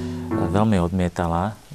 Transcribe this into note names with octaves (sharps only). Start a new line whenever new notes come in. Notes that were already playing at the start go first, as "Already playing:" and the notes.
Already playing: F#2 E3 B3 F#4
A2 D#3 A3 E4